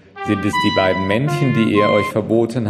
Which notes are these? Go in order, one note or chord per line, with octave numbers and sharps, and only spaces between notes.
G4
B5
B5
F4
C6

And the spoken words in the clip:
sind es die beiden Männchen, die er euch verboten